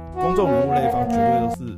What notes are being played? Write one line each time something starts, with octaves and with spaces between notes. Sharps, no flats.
F#4
C#4
B3
A#3
B3
A#3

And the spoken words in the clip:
公众人物那一方绝对都是